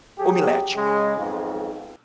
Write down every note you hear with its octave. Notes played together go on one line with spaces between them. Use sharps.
F#3 G4 G#4
C#3 G#3
B1 F2 G#2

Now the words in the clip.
homilético.